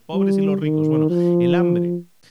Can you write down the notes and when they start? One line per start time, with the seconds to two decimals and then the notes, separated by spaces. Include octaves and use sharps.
0.14 G3
0.62 D#3
1.10 F3